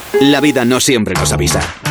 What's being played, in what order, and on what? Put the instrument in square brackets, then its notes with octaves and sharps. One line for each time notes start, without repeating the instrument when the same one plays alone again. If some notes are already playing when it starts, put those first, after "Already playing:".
[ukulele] G#4